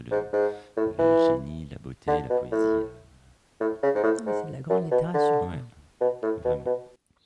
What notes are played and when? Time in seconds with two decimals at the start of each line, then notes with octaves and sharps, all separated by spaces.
0.11 G#2
0.33 G#2
0.77 A2
0.99 E3
2.07 D3
2.30 B2
2.52 A2
3.60 A2
3.83 C#3
3.95 G#2
4.04 A2
4.26 G#2
4.70 F#2
4.91 B2
5.14 D3
6.01 B2
6.23 A2
6.45 B2
6.66 B2